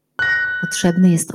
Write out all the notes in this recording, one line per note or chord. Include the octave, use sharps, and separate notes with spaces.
F#6 A#6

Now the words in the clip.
Potrzebny jest